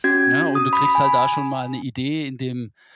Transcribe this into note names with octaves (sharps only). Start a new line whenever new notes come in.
C#4 F#4 G#6
D#6
B5
B5
G#5